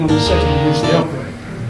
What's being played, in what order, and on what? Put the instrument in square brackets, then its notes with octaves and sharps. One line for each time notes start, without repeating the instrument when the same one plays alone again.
[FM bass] G#2 [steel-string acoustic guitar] A#3 D4 A#4
[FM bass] D#2 [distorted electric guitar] G#4 D#5
[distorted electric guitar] D#3
[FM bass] C#3
[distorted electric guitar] B2 [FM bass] E4 [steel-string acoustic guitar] A4 D5